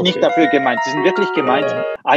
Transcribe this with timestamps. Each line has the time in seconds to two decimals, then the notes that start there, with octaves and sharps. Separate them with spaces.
0.07 B4
0.29 F5
0.44 A#6
0.63 E5
0.77 A#5
0.97 F#4
1.16 F6
1.36 G#4
1.47 D#5
1.62 C#5
1.77 A#4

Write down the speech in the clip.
okay. nicht dafür gemeint. Die sind wirklich gemeint, ja,